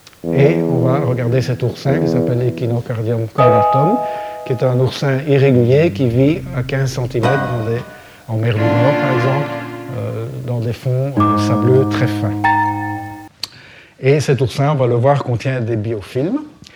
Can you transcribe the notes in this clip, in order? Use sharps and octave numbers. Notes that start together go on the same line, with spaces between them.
E2
E2
B4 D#5 E5 G#5 D#6
G2
D#1 C3
G2 D#5 F#5
A#2 D3 C#4 D4 F4
G#2 D#4 D6
G5 A#5 A6